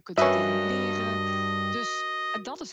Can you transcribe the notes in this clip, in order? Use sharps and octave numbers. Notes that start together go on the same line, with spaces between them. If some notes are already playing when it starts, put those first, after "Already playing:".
G2 C#4 F#4 A#4 B4 D#5 E5